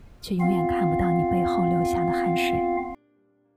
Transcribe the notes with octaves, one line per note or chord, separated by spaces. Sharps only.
B3 C4 F4 F5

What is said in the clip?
却永远看不到你背后流下的汗水。